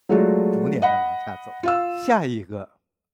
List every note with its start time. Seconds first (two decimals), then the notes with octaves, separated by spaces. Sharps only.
0.09 F#3 G#3 A3 D4 F4 F#4
0.82 D#5 F#5 B5
1.63 F4 F5 E6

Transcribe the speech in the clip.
逐年的往下走。下一个